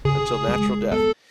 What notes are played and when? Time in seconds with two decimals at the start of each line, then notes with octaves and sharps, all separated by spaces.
0.05 C#3 G#4
0.48 G#3
0.92 B3 A4